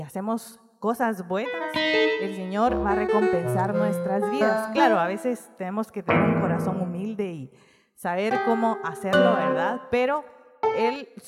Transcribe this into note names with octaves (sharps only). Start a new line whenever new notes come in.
B4
D#4
D#4 B5
A4
C#2
F#4
A4
F#4
B2
F3
G#4
A3
E4
G#1 E2 A#2 D#3 E3
G4 G#4
F#3 C4 D5 F#6
A4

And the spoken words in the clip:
hacemos cosas buenas, el Señor va a recompensar nuestras vidas. Claro, a veces tenemos que tener un corazón humilde y saber cómo hacerlo, ¿verdad? Pero Él